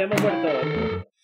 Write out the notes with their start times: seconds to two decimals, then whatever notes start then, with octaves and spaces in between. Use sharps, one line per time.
0.13 C#3 G3 G#3 D4 D#4
0.29 E4 C#5 F5 G5
0.48 A4 A#4
0.62 D#3
0.74 E2 A3 C#5
0.90 F#2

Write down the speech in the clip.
hemos vuelto, hemos vuelto.